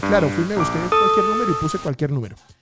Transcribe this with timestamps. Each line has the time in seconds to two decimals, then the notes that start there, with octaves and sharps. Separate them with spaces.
0.03 G2
0.56 A#1 D6
0.92 A4 D#6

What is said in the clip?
Claro, fui, me busqué cualquier número y puse cualquier número.